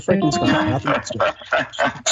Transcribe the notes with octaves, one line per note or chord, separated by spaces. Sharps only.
G3
F4
F4
D#4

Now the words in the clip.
Frankenstein,